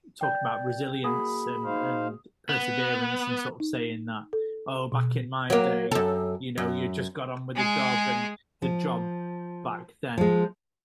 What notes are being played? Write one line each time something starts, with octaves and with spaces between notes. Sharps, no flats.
D5 G5 G6
A#3 F#4 G#4 B5 D#6
D#4 C5 F5
B3
D#4
A4
B2
F#3 A#3
F#2 A4
F#2
G#3 G#4
F3
F3 G#3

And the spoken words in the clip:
talking about resilience and and perseverance and sort of saying that oh back in my day you know you just got on with the job and the job back then